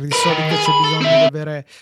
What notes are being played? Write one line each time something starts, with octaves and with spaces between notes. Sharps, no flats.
A#4 B4
D#3
G#4
B5
A4
C4 E5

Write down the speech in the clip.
Di solito c'è bisogno di avere